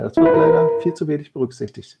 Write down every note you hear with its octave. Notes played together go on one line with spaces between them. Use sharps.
E4
B4
A#4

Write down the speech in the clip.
Das wird leider viel zu wenig berücksichtigt.